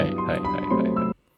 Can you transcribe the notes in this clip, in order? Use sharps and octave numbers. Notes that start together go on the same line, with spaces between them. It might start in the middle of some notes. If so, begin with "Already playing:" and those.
Already playing: G2 F#3 B3 E4 D#6
C6
B5
C3 F#3 A3 C4 C6
E6